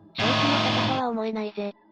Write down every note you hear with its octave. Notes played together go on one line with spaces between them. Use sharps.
A2 D#3